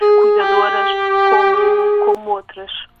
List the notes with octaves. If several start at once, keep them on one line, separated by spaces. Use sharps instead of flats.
G#4
G4
G#4